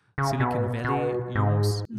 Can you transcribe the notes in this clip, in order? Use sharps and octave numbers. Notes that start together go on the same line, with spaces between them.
C#3
B2
B2
G#2